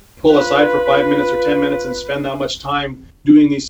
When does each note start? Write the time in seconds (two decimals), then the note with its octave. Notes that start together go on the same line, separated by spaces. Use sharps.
0.29 F4 B4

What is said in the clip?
pull aside for five minutes or 10 minutes and spend that much time doing these